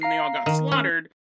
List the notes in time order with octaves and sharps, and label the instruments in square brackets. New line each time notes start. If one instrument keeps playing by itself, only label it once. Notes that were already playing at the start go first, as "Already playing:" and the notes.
[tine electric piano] F5 A#5 C7
[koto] D#3
C#4